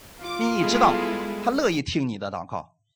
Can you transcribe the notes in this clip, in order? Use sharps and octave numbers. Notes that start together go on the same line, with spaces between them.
F4 D6
G3 G#3 B3 E4 G#4 A4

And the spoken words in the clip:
你你知道他乐意听你的祷告，